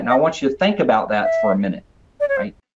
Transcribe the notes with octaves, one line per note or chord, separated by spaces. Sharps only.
D#5
E5
D5
C#5
C5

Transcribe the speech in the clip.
And I want you to think about that for a minute, right?